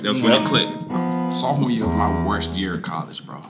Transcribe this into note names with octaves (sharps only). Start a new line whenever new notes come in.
D#4
F3 B3
E2